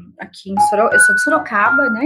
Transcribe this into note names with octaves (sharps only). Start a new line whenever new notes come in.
G#5
F#6
F#5
F6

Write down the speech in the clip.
aqui em Sorocaba, eu sou de Sorocaba, né?